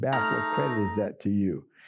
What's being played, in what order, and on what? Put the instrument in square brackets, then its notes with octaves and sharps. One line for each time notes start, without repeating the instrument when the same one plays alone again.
[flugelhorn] A3 [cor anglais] D#4 [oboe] A#5 [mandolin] F6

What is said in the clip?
back, what credit is that to you?